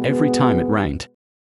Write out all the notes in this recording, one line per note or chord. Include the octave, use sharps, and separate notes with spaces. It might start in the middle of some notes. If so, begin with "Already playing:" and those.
Already playing: B2 G#3 B3